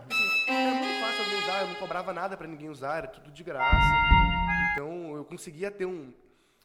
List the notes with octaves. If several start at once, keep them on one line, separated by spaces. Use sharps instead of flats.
E6
C4 B5
G#4
F5 A#5
D3
F3
G#5 C7